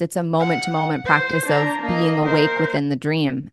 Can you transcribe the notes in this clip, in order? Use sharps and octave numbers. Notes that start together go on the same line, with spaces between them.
F#5
C5
D4 A#5
A#3 D#5
A#4 C5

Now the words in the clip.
It's a moment to moment practice of being awake within the dream.